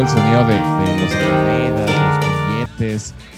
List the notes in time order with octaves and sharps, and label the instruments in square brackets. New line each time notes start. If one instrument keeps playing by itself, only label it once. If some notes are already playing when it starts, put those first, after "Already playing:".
Already playing: [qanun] D3 G3 A#3 G5
D5 F5
D#3 A#3
D#5
D5
C5 D#5
C3 D#3 G3
D3 G#3 A#4 D5
A#4 D5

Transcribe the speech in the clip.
el sonido de, de las monedas, los billetes.